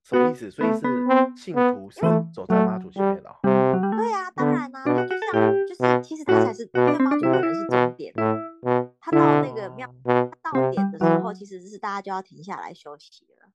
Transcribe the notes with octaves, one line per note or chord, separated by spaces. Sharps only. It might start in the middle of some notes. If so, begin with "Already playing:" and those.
B3 F#4
A3 B3
B3
C4
B3
E3 A3
F#3 A3
G3
C3 G3
F#3
G3
A3
D3 B3
B2 D4
F#4
F#4
A4
A2 G4
B2
A2 F#4
B2 F#4
D4
C4
D4
C3 E4
F#4
E4
B2
A2 E4
B2
D3 E4
B2
C3 C4
G3
E3 F#3